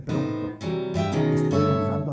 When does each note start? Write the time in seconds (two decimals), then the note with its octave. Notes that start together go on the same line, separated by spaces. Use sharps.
0.09 A2 B3 D#4 C5
0.61 C3 E3 F#3 G3
0.94 G2 G3 E5 G5
1.12 B2 D#3 F#3 C#4 D#4 G#4
1.51 G2 A3 C#5 E5 A5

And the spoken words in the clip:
pregunto, ¿estoy honrando